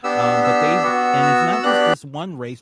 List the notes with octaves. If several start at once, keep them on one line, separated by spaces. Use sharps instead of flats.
B3 D4 G4 E6
E6
B3 F#4
E6
E6
B3 D4 G4 F#6